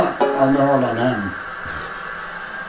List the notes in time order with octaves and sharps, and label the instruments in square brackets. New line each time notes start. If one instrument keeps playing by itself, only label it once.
[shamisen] C#4 G#4 D5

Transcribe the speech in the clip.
Ja, nu har han hem.